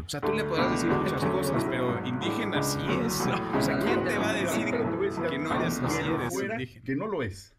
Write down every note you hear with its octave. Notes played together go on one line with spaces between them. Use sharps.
D2 D3 A3
C#2 B2 A3 D4
E2 D3 G#3 D4 F#4
E2 D3 F#3 A3 C#4
B1 A2 F#3 C#4 E4
G#1 G#2 F#3
A1 A2 E3 G#3 D4
C#2 C#3 G#3 D4
F#1 E2 D3 F#3
A1 A2 F#3
C#2 C#3 G#3 C#4 E4
G#2 E3 G#3 B3 F#4
A1 G#2 F#3 C#4 E4
B1 B2 G#3 C#4 E4
F#2 E3 A3 E4
F#2 E3 B3 E4
C#2 B2 A3 D4
E1 E2 D3